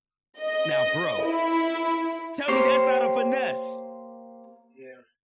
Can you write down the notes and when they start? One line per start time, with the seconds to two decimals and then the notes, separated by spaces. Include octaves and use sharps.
0.41 D#5
1.24 E4
2.48 A#3 G4 C5 C#5